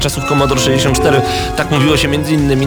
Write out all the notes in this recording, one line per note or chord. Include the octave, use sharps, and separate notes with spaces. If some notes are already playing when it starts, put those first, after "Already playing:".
C#4 E6
A2 B3 E4 C5
C4 C#4 F#4 G4 A4
E4 B4 C5 D6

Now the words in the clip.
czasów Commodore 64 tak mówiło się między innymi